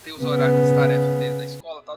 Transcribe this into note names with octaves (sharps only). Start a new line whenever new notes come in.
C#3 B3